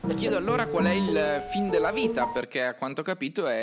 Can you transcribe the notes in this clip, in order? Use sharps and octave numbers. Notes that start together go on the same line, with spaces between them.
C2
C#4
D3
G2
G#4
F#5
A4
A#3
A#5